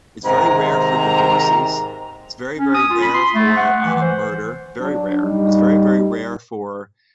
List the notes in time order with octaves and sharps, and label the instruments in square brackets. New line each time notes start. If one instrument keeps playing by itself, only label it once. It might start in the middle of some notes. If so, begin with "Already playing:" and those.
[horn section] G#2 C3 D#3 A#5
[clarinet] C#4
D#6
F4
B5
C6
A3
F#5
E3
C5
[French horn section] F#3 D4
[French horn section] G3 [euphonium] D#4